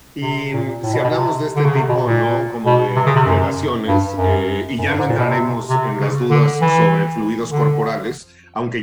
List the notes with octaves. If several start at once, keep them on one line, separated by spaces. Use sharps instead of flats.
C3
A#2
A2
B2
B2
C3
D3
C#3
C3
B2
A#2
B2
C3
C#3
C3
F#2
G2
F#2
F#2
G2
G#2
A#2
B2
C3
C3
C#3
D3
E3
D3